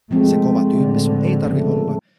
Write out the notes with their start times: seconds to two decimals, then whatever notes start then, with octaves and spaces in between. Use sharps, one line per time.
0.11 F3 G#3 A3 C4
0.77 A2 D3
1.44 C#3 F3 A3